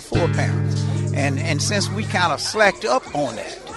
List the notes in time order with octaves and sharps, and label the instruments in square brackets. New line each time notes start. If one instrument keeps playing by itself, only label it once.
[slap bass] G#2 D3